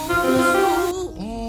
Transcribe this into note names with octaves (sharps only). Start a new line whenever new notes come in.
F4
C4
F4
G4
F4